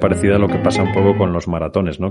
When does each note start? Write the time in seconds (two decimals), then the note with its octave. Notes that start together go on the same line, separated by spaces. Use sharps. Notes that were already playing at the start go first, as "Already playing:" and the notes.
Already playing: F2
0.12 G#3
0.32 E3
0.49 C4
0.54 G#2 B3
0.64 C4
0.75 G#2 G#4
0.85 A4
0.97 A3 B4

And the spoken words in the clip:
parecida a lo que pasa un poco con los maratones, ¿no?